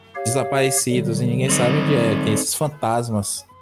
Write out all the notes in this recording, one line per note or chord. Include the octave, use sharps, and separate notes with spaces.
G4 C#5 F5
D3 F#3 G3
C4 D#4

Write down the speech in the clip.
desaparecidos e ninguém sabe onde é. Tem esses fantasmas